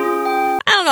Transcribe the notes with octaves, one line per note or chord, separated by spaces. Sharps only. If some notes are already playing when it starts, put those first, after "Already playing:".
Already playing: C#4 F4 G#4
G5